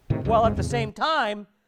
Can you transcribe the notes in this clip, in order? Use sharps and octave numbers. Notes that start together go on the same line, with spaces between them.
A2 C3 D#3
C#2 F#2
G#1 D2 G#2 G#3
E2 A2 C#3
C#3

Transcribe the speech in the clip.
while at the same time